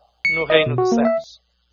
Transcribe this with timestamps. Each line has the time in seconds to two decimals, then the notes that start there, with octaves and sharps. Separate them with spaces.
0.25 C#7
0.50 D#5
0.66 B2
0.78 F#4
0.92 A#3
1.05 E5